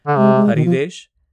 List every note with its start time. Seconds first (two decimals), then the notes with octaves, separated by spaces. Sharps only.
0.07 D3
0.17 C3 G#3
0.35 G#3
0.55 D#3
0.65 F3